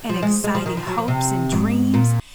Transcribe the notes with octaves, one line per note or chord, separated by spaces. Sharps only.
F3
G#3
G#3
F3
D#3
F3
F#3
F3
C3
G#2
A#2